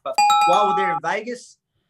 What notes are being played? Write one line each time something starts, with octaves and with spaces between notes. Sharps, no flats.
G#5
E6
G#5
D6